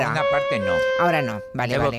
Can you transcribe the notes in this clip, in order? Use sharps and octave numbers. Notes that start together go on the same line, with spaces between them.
C#5
C5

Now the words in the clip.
segunda parte no. Ahora no, vale, Debo- vale.